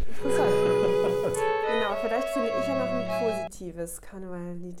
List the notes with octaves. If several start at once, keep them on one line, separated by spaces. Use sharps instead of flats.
B2 F#3 G#4 B4
A4 C#5
B4 D#5
C#5 E5
A2 F#3
E5 G#5